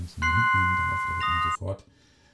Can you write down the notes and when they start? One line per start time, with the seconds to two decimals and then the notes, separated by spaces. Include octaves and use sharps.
0.22 C6 F#6 C7 F#7
1.21 D#6 A#6 F7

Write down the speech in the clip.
nicht in den Mund nehmen darf. Da wird man sofort